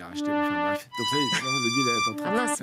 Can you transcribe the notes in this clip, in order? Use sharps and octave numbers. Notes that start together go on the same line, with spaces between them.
D4
B5
D6
D4